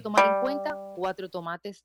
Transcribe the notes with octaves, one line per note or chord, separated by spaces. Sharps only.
G3